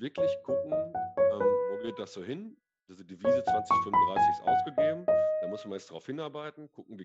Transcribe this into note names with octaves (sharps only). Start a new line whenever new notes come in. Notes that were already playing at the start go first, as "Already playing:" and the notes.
C#5
C#5
D#5
F#5
C#5
B4
C#5
F#5
C#6
B5
G#5
F#5
D#5
D#5